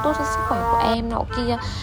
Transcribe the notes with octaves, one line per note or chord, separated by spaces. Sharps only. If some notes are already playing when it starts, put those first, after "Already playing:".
Already playing: A3
A#3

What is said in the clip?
tốt cho sức khỏe của em nọ kia.